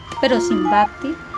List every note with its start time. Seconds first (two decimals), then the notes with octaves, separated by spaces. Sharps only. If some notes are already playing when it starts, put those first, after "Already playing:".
0.17 A#5
0.32 F4
0.50 D#4
0.65 G#5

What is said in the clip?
pero sin bhakti,